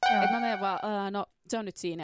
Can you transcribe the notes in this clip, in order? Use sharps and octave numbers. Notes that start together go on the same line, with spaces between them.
F#5 G5